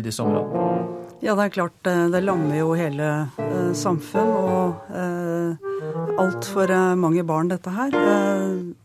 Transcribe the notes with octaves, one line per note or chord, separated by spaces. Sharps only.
B2 D3 G#3
F#2 A#2 D3 E3 F3
F2
C#3 F#3 G3 G4
G#4
A#2 D3 E5
D2 F#3 A4 C#5 A5
G2 G3 G#4 G5
G4
D#3
E3
G#4
F4
A#2
G3
C5
D4 F4 A#4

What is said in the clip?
i disse områdene? Ja, det er klart. Det lammer jo hele samfunn. og altfor eh, mange barn, dette her. Eh,